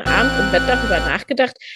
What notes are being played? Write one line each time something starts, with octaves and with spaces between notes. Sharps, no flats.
A1 C4 F#6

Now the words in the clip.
Abend im Bett darüber nachgedacht,